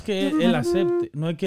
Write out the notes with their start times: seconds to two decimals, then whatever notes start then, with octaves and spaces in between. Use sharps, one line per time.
0.20 C#4
0.31 D#4
0.42 A#3
0.53 B3
0.64 F4